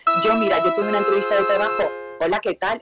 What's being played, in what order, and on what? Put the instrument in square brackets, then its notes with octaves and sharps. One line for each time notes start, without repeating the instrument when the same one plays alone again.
[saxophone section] E4 E5 [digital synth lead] E6
[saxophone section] F4 G#4 C5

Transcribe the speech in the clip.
Yo, mira, yo tuve una entrevista de trabajo, hola, ¿qué tal?